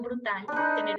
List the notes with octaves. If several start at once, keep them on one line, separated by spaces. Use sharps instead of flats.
D4 D#4 B4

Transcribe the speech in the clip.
brutal, tener